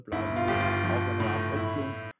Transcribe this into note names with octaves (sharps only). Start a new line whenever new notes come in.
G1 E4
F4
G1 G4
F4
F3
A2
E4